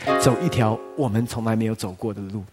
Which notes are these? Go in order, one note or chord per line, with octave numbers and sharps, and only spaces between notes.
C#4 F#4 G#4 C5 D#5 F5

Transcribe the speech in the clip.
走一条我们从来没有走过的路。